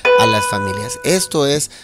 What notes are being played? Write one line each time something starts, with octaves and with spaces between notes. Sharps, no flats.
B4